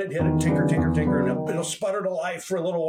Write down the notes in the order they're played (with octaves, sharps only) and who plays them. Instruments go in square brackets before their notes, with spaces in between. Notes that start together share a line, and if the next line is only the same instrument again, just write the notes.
[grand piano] E2 [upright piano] D#3
[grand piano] C#3 F#3 B3 D4
E2
C#3 F#3 B3 D4
D#3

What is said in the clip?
it, hit it, tinker, tinker, tinker, and it'll, it'll sputter to life for a little